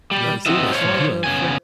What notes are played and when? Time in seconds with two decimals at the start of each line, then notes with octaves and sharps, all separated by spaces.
0.11 G3
0.46 C4 D#4 F#4 D#5 E5
0.72 C5 C#5 F5
1.24 C#3 B3 G#5